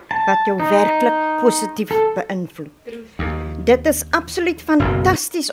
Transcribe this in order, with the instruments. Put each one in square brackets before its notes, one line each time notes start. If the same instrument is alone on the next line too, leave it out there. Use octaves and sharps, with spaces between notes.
[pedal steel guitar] A5
D#4
A4
[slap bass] D#2
F#1 B1 F#2